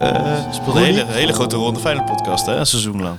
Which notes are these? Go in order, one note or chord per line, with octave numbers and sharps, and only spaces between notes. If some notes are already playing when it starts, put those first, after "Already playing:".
Already playing: E1 D#2 D#3 G#3 F#5 G#5 A5
G5
A1 A2 F3 A3
G5
G#5
G5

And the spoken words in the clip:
eh Speelde een Roelie. hele, hele grote ronde Feyenoord podcast, hè? Een seizoen lang.